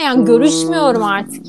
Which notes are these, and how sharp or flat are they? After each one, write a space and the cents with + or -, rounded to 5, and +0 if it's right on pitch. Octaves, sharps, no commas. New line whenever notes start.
E3 -25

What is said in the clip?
yani görüşmüyorum Hmm. artık